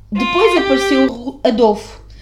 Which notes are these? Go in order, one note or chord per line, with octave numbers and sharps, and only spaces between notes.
F4
G4